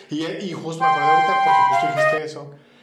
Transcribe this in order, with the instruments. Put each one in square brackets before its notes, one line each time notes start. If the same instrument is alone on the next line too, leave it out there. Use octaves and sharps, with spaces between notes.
[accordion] G5 C6
[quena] B5
F5
D#5